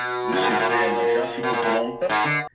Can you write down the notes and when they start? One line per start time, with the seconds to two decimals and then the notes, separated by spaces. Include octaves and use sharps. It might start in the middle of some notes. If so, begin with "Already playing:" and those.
Already playing: B2
0.32 F#2
0.41 G2
0.50 G#2
0.59 A2
0.69 A#2
1.43 B2
1.53 A#2
1.62 A2
2.09 G#2
2.24 D3